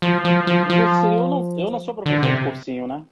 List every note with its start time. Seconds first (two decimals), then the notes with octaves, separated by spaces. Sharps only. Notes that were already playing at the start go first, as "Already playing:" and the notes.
0.02 F3
0.25 F3
0.47 F3
0.69 F3
2.06 D3
2.23 C3